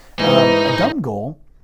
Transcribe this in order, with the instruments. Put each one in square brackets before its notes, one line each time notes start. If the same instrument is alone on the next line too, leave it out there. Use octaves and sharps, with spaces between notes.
[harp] G#2 A#4 [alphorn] E3 [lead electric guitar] D#4